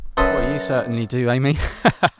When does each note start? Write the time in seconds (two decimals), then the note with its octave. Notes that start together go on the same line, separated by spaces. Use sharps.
0.17 F#2 A4 B4 C6 D#6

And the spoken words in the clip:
Well, you certainly do, Amy.